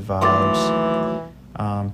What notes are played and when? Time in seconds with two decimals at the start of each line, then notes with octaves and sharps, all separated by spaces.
0.21 D#2 E3 F#3 A3 C6 D6 A6